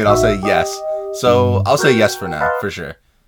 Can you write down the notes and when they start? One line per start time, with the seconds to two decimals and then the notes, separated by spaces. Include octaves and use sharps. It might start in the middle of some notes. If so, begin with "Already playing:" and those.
0.06 A1 D#4 F#4 E5
0.43 G4 D#5
1.26 G2
1.78 F#4 A#4 G5
2.41 B4 D#5 F5 F#5 A5 C6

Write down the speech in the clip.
And I'll say yes. So I'll say yes for now, for sure.